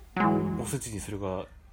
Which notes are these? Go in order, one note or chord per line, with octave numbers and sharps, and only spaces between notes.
E3 F#3 G#3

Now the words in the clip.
うん。おせちにそれが。